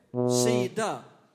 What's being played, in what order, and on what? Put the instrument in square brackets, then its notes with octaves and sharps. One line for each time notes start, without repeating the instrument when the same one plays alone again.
[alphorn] B2